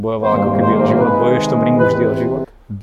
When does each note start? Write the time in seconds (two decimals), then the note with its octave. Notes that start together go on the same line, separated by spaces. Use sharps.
0.20 C3 D#3 G3 A#3 C5
0.60 C5
0.98 C3 D#3 G#3 B4
1.77 E2 C3 B4